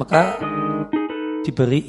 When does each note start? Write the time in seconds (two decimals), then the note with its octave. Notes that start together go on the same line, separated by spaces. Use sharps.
0.13 A4 A#4 D#5 E5
0.40 D3 D#3 G#3 D#5 D#6
0.93 D#4 G#4
1.09 D#4 A4 B4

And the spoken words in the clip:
maka diberi